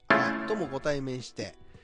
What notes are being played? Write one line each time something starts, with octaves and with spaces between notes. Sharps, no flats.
C#3 A3 E4 F4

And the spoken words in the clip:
はい。ともご対面して、